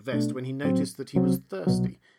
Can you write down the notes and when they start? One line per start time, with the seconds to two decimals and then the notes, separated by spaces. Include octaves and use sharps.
0.12 B2 A3 D4
0.64 A2 F#3 C4
1.15 C2 C3 F#3 C4
1.67 C2 B2 F#3